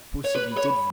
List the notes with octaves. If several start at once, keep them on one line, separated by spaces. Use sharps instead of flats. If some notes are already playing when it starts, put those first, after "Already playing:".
C#5
B4
B5
C#5
B5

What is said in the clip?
possibilité de vous